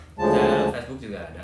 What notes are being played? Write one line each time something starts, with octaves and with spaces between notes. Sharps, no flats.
D2 C#3 F3 G#3 A5